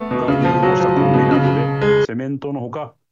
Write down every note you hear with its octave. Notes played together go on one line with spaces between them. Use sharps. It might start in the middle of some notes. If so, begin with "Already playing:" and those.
Already playing: A3 B3
B2
C#3
F3
F#3
F3
C#3
B2
C#3
G#3